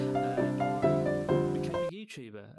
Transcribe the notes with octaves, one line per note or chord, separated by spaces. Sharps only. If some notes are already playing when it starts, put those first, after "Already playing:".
Already playing: C3 G3 D4
F5
C3 G3 D4 D5
F5
F2 D3 G3 C4 E5
D5
F2 D3 G3 C4 C5
C5